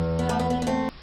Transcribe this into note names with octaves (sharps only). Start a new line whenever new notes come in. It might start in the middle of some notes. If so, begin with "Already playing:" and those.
Already playing: E2
B3
A3
B3
B3
B3
A3 C4